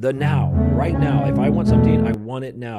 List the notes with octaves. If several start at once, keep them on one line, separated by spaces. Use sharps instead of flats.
F#2 C#3
E2 C#3 A3
D2 C#3 C#4
C#2 B2
E2 B2 A3